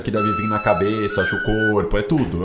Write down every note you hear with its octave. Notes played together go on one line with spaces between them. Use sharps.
E6
F#6
G6
F#6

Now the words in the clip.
que deve vir na cabeça, acho o corpo, é tudo.